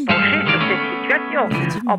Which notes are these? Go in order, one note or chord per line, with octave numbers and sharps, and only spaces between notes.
G2 G#3 G4 A4 F5
D2 D#3 E3 G#3 D5 F5
A3 B3 C#4
C#2 E3